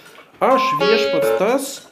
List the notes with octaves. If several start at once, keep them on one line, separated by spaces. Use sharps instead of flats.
C6
C#4 G#4
A#2 A4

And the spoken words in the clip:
Aš viešpats tas,